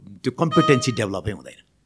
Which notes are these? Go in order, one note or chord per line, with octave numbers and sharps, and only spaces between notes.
D#5